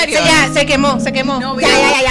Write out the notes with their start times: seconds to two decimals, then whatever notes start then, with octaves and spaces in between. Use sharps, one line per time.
0.24 D#3 C4 D#4 D#5
0.77 G3 A3 A#3 C#4
1.64 C#4 D#4 F4 G4 A4 B4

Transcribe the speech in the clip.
Se, ya, se quemó, se quemó. No, ya, ya, ya, ya.